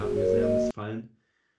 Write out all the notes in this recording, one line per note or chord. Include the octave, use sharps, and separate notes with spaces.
F#4 G#4
C#5
A#4
A#3
D#5